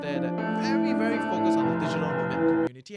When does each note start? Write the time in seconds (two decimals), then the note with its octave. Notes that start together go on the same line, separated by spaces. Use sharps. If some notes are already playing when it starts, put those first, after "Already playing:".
Already playing: F3 D4
0.14 F3
0.38 A3
0.62 A2
0.87 D4
1.12 A3
1.35 A2
1.60 F1
1.84 F1
2.09 F1
2.33 E3